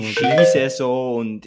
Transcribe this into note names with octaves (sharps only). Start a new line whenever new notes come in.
A#4
F#5
D#5
C5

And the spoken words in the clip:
die Skisaison und